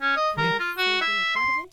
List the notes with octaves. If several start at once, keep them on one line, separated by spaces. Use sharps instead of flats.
C#4
D#5
A#4
F4
F#4
E5
C6